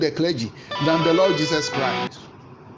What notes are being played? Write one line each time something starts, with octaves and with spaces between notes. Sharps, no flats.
D5 B5
A4
B4
F#3 B3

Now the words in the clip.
the clergy than the Lord Jesus Christ.